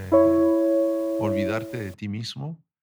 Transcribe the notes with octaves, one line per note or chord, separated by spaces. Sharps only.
E4 C#5